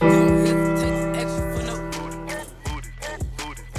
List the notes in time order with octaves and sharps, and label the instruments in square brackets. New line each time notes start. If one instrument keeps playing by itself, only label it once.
[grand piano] E3 G3